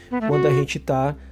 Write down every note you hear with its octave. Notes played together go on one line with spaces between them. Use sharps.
B3
A3
F#4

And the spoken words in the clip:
quando a gente está